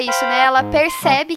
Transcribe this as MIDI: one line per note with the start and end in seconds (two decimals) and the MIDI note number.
0.08 0.44 72
0.08 0.44 77
0.08 0.44 79
0.08 0.44 83
0.59 0.78 44
0.88 0.99 84
1.03 1.13 48
1.03 1.13 55